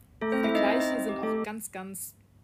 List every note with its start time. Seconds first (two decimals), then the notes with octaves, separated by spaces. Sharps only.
0.21 A3 A4
0.32 C4 C5
0.43 E4 E5
0.55 D#4 D#5
0.65 C4 C5
0.80 D#4 D#5
0.94 D#4 D#5
1.09 G4
1.23 A3 A4